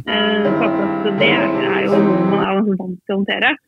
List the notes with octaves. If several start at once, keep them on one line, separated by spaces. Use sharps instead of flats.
G2
D#3 G#3 C4 E4
G2
D#3 G#3 C4 E4
C3
E3 G#3 C4 D#4
C3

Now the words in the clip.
Eh, Så akkurat det er jo noe man er vant til å håndtere.